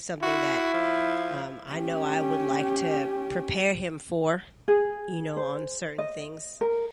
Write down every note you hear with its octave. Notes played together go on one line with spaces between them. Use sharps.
E4 F#4
F3
C#4 G4
G#4
C5
D#5
A#4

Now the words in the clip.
something that um, I know I would like to prepare him for. You know, on certain things